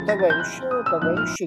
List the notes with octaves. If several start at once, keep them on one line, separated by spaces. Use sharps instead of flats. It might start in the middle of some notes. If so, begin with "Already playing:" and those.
Already playing: D2 C#3 F3 A3 A6
A#6
A6
G6
F#6
D#6
E6
A#1 G#2 F3 F#6
F6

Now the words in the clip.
товарища, товарища